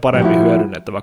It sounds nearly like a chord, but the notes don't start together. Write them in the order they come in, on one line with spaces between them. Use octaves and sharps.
G3 F3 G4 F#4 E4